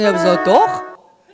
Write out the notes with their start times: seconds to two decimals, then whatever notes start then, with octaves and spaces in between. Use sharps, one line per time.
0.03 A4
0.13 E4
0.23 D#4
0.33 F#4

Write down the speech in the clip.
Ich habe gesagt, doch.